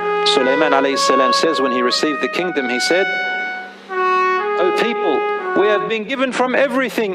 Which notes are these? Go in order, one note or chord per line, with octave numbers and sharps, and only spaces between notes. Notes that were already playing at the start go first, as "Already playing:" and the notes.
Already playing: G#4
B4
C#5
C#5
D#5
F#5
F#4
G#4
G#4
F#4